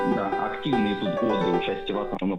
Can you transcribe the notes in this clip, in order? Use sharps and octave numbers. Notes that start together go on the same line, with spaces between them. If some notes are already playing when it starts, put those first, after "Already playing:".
Already playing: G4 B4
G4
G4
G4
D5
C#5
B4
A4
G4
F#4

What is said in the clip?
да, активно идут годы участия в атомном